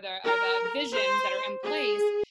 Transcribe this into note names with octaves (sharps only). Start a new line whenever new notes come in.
A#4
C5
G#4